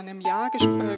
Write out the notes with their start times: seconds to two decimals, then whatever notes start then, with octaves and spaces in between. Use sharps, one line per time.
0.25 A5
0.60 A2 A3